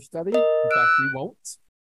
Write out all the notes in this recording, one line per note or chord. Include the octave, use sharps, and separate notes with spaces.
A#4 D#5
E6 F#6 D7